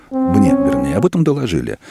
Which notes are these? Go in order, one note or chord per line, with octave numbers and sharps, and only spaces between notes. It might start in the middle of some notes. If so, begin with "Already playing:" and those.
C4
C#4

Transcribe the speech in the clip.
мне, вернее, об этом доложили.